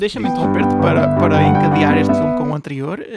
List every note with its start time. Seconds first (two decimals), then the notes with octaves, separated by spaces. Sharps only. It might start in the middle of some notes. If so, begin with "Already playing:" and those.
0.24 B3 G5
0.42 G2
0.60 B3 G5
0.79 G1
0.97 B3 E5
1.16 G2
1.34 G1 G5
1.45 F#5
1.54 G2 G5
1.71 G2 F#5
1.90 B3
2.09 B3 E5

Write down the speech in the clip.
Deixa-me interromper-te para, para encadear este filme com o anterior.